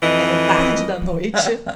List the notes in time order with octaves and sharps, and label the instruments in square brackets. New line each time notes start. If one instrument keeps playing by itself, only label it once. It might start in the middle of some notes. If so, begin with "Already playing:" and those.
[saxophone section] F2 E3 D#5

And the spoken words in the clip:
era tarde da noite.